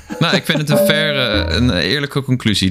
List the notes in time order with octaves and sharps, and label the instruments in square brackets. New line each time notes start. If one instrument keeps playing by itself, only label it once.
[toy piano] D#4 B4 C5
[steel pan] G#3 [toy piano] D5
[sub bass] E2 [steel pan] D#4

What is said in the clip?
Nou, ik vind het een fair, eh, een eerlijke conclusie.